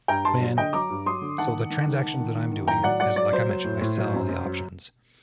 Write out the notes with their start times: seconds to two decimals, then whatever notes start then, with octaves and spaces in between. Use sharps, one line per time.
0.08 G2 G5 A#5
0.25 G2 A5 C6
0.41 F#3
0.57 D3 D#5 G5
0.73 F#3 A#5 D6
0.90 G2
1.06 F#3 C6 D#6
1.22 D3
1.38 D#3 F#5 A5
1.55 D#3
1.70 D#3
1.87 D#3
2.02 D#3
2.19 D#3
2.35 D#3
2.51 D#3
2.67 A2 G5 A#5
2.83 F#3 D5 F#5
3.00 F#3 D5 F#5
3.16 F#3 D5
3.33 F#3 C5
3.49 F#3
3.64 A2
3.81 A2
3.98 F#3
4.14 F#2
4.29 F#2
4.45 F#3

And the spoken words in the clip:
when so the transactions that I'm doing is like I mentioned, I sell the options,